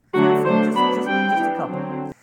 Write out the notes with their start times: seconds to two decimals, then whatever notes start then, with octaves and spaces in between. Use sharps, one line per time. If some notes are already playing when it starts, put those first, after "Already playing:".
0.13 D3 F#3 A3 D4 F#4
0.44 F#3 A3 D4 C5
0.75 F#3 B3 D4 B5
1.05 G3 C4 G5
1.36 E3 B3 D4
1.67 D3 F#3 C4